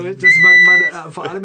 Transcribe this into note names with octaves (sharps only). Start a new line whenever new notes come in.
B6
C7
B6